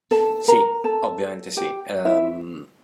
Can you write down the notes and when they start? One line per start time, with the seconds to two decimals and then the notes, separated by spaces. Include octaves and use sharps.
0.11 A4 A5
0.48 A#4 A#5
0.84 A4 A5
1.57 G4 G5
2.05 E4 E5